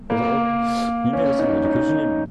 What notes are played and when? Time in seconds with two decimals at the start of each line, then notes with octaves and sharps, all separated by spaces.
0.10 A#3
1.13 C#4
1.39 D#4
1.65 D#4